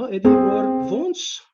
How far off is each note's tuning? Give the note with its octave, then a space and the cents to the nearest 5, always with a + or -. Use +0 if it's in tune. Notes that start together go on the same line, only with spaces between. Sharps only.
C4 +0 G#4 -15